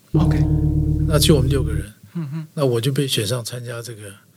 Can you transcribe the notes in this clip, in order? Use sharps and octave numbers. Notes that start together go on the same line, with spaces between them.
D1 D3 D#3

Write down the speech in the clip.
OK，那就我们六个人。嗯哼，那我就被选上参加这个。